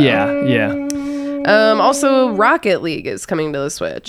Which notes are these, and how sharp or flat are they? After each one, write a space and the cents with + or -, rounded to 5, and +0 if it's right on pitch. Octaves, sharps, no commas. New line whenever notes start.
C#4 +40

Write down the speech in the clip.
yeah, yeah. Um. Also, Rocket League is coming to the Switch.